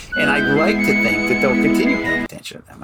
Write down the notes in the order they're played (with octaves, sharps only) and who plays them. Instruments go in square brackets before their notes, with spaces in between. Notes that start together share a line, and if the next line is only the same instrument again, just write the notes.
[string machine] G#3 B3 E4 [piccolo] F#6
[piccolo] G6
C7
C#7
C7
A#6